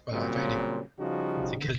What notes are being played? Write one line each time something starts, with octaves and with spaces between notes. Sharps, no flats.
A#2 C#3 F#3 G3 C4
C#3 F3 G3 D#4 F#4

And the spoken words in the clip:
pagan feria. Así que el Uy,